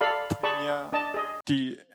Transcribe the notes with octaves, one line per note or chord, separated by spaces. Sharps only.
A4 D5 F5 B5
G#4 D5 A5 B5 C#6
D4 D#5 A5
G#4 D#5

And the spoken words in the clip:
primär die